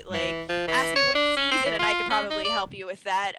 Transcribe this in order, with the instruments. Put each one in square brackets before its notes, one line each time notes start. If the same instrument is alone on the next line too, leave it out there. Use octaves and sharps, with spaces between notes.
[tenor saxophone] E3
F3
E3
C#5
D4
C#4
C4
E3
F4
C#4
D#4
D5